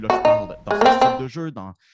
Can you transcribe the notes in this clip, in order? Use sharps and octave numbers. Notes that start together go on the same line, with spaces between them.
F#4
D#4
G#3
A#3
C4
C4